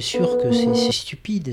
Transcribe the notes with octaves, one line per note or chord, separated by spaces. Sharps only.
B3
B3
A#3
B3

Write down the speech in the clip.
sûr que c'est stupide,